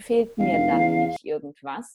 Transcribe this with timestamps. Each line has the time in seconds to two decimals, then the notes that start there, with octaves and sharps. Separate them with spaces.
0.38 E1 F5
0.51 F1
0.70 E2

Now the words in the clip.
Fehlt mir dann nicht irgendwas?